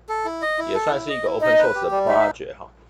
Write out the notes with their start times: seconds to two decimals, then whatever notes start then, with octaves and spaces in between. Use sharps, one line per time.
0.09 A4
0.25 E4
0.42 D#5
0.58 E4
0.74 A4
0.91 E4
1.09 D#5
1.25 E4
1.41 D#4 D#5
1.59 B4
1.75 G4
1.91 G3
2.07 D#4 E5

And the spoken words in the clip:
也算是一个 open source 的 project 哈，